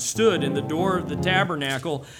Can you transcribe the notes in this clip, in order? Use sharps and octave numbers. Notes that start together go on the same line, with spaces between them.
A2
E3 G3 C4
A2
E3 G3 C4
F2
C#3 F3 G#3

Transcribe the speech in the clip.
stood in the door of the tabernacle